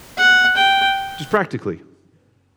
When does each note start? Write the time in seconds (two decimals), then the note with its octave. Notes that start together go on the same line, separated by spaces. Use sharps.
0.17 F#5
0.57 G5